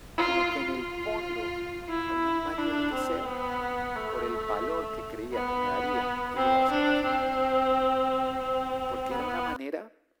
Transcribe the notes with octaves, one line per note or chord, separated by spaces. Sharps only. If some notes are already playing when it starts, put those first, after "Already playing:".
F4
F4
E4
D4
C4
B3
A3
B3
C4
D4
C4
C4
B3